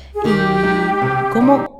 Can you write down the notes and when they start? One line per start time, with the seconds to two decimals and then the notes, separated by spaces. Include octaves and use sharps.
0.14 G#4
0.24 D#3 G4
0.63 G#3 D#4
1.02 C3
1.40 G3 C4 D#4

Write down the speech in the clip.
y... ¿Cómo?